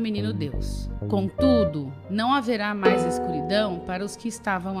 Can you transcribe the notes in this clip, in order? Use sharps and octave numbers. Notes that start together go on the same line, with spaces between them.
G#2
G1
G#2
E2 D5
F#3 B3 G#4 A4 B4